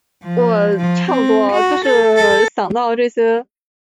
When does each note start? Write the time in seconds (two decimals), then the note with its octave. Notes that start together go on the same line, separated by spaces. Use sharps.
0.23 F3
0.77 F3
1.11 C4
1.53 F#4
1.86 A4
2.15 A4